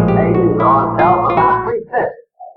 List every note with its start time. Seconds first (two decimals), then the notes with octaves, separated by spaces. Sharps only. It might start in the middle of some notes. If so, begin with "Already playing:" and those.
Already playing: A#1 A2 F3 G#3
0.08 G4
0.34 F#4
0.60 E4
0.99 F4
1.30 F4
1.37 F#4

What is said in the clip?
pages, it all itself for about 350.